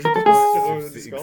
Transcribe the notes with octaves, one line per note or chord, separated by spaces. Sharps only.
A#4
A4
G#4